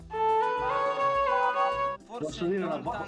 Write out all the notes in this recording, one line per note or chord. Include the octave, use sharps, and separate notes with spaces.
A4
B4
C#5
C#5
B4
C#5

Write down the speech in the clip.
Ma forse Posso dire una cosa?